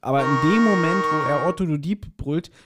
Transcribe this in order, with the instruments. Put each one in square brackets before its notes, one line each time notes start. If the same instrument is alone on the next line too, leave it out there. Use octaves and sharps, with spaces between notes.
[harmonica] D#3 A#4 C#6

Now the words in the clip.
Aber in dem Moment, wo er Otto du Dieb brüllt,